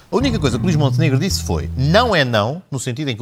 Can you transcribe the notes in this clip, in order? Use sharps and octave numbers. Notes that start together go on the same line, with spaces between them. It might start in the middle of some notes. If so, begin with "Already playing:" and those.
G1 C#2 B2 D#3
F1 A#2 G#3 A3
B2
E2